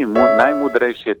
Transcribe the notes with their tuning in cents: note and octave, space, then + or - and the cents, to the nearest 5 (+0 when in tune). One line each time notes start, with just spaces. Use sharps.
G#4 +40 C#5 +0 E5 +0